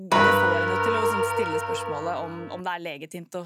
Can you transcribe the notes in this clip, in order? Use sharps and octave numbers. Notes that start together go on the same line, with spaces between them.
G2 A#4 B4 A#5